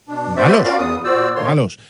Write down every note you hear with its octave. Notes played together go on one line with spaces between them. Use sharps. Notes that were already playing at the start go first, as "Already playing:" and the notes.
B2 D4
B3 F#4 C5 D5 E5
C#4 F4 F#4 A#4 D5 F5
E2 B3 D#6
A#2 F#4 C5 D5 E6
B2 D3 D#3 A#3 C#5 C6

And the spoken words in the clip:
malos, malos.